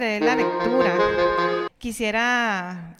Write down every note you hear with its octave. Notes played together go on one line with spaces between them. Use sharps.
D#3 A#4
F3
F3
F3
G#3 C5
F3
F3 G#4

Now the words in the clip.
leer la lectura, quisiera